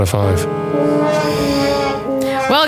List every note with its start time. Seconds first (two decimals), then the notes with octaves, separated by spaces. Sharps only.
0.20 D3 E3 G#3 A3